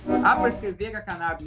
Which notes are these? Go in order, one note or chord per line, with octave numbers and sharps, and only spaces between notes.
B2 G3 B3 D#4
B2 G3 B3 D#4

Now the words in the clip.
a prescrever a cannabis.